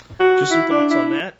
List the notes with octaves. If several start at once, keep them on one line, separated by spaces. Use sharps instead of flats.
F#4
E4
D4
E4